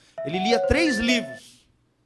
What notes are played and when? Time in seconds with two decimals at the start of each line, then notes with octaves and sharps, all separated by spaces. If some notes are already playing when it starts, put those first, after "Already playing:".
0.18 E5
0.34 F#5
0.51 C#5
0.64 C5
0.87 A6
1.09 E5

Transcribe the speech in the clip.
Ele lia três livros,